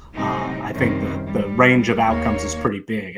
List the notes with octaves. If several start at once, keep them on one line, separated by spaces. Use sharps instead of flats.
A2 C3 G3 C4 D#4
F#2 C3 D#3 G3 C#4 C5
G3
D#2 A#3 C#5